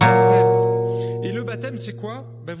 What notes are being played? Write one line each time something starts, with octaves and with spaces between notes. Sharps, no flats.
A#2 F#3